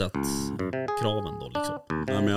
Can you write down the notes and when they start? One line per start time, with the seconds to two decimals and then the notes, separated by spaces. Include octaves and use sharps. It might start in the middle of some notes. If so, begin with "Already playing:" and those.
0.15 C#2
0.59 F#2
0.73 C3
0.88 G#4
1.55 D4
1.90 D#2
2.08 C3